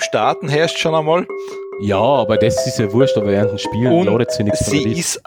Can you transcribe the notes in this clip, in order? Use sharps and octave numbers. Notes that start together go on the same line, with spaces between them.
E5
G4
G4
E5
G4
G4
G4
G4
G4
G4
C5
C5
E5
G4
C5
G4
B4
E4
D#5
B4
D#5
D#5
G4